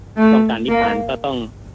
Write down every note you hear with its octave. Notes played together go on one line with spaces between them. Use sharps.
A3
A#3